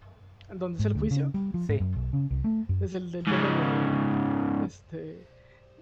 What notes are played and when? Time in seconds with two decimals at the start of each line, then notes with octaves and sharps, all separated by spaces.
0.79 G#2
0.95 D2
1.11 C#3
1.34 G3
1.54 F3
1.69 G#2
1.80 F#2
1.95 B1
2.13 C#3
2.31 C2
2.44 A3
2.69 F#2
3.27 G#2 C#3